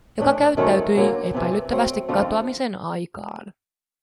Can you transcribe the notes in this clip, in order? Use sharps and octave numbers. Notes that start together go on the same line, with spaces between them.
A2 E3 A3 D4
F#2 D#3 F#3 A3 C4
F#2 D3 F#3 A#3
F2 C3 E3
F#3 A3 C4
F2 D3 F3 A3 C4